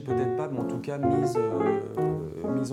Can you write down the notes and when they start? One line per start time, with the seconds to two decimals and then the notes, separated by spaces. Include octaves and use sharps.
0.10 A#2 F#4
0.57 F3 A3 C#4
1.03 A#2 F4
1.13 F#4
1.22 F4
1.35 A4
1.50 F3 A3 C#4
1.60 G#4
1.66 G4
1.97 D#3 F#4
2.44 G#3 C#4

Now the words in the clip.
peut-être pas, mais en tout cas mise, euh, mise